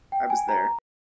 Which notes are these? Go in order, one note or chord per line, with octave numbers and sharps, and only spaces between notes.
G5
G#5
A#5